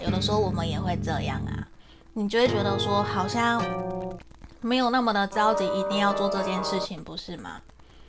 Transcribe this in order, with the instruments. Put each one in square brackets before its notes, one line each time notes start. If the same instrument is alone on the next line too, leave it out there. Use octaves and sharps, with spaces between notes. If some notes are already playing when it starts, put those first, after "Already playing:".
[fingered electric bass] D2 G#2 G3
[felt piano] G1 F4 [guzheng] A#2 G#3 [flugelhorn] G#4
[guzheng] F3 D5 G5 [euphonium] F#3 [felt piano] D6
[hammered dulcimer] G3 D#4
D#4 B4
D#3
G#4 A4 D5 E5
D#4 G#4 B4 C#5
D#3 G3 G#4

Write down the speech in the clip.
有的时候我们也会这样啊。你就会觉得说，好像没有那么的着急，一定要做这件事情，不是吗？